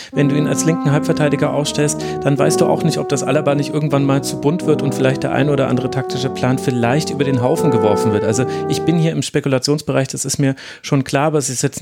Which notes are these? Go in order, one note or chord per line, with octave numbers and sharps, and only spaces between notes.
B2 F#3 A3 C4
F#2 E3 G3
D#2 D#3 A3 D#4
F#4
A2 G3 B3 F#4
F#4
B2 F#3 B3
D#4
C2 B2 F#3 B3 E4
D#4
B2 G3 B3
E4
C2 C3 E3
F#4
F#2 F#3 A3
G4
F#2 F#3 A3
B4
A2 F#3 B3 A4
F#2 D#3 A3 G4